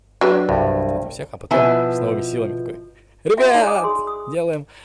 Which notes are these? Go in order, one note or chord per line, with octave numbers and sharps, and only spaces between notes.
F#3 D4 B4
C2 G2
B2 F3 E4 B4 G#5 A5
F#4 E5 G5
D#4 C#5 D5 A#5
D#5 G#5 D6 D#6
G#4 C6
D#6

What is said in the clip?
Вот, от всех, а потом с новыми силами такой, ребят, делаем.